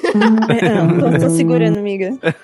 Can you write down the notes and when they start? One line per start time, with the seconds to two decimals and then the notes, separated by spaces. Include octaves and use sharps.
0.14 G#3
0.22 A3
0.78 E3
0.88 F3
1.00 E3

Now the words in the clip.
É, não, tô, tô segurando, amiga.